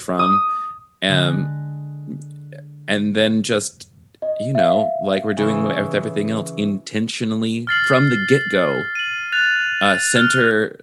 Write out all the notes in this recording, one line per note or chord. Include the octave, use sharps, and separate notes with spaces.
D#6
D3 G#3 F#6
D#5
E5 F5
C#3 E3
F6 A6 C7 F#7
D#7 F#7
F#6 A6 F7
F6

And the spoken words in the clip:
from? Um, and then just, you know, like we're doing with everything else, intentionally from the get go, uh, center